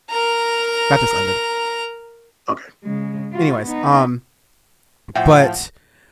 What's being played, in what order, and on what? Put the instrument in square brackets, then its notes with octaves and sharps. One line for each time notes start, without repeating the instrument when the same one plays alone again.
[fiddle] A#4 A#5
[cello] C#3 G#3
F4 F#4
B3 D#4
[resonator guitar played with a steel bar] A2 [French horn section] F3 [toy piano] E5 F#5 C6 [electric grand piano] G5